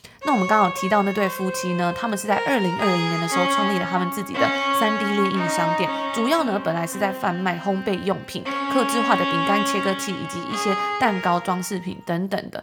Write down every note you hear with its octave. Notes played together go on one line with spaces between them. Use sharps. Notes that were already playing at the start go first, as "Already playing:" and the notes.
C#5
C#5
C5
A#4
G#4
C#4
C#4
D#4
C#4
C4
C4
C#4
G#4
A#4